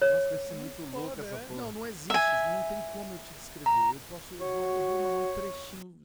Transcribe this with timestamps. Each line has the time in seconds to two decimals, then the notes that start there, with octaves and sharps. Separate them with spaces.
0.02 C#5
2.10 E5 G#5
3.66 A#5
4.41 F#4 C#5